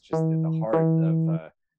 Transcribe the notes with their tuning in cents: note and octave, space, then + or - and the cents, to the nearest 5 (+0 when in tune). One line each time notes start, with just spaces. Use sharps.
E3 -45
E3 -30